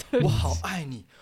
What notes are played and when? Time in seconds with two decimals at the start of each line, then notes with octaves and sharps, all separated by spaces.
0.20 D3
0.28 A2
0.37 E2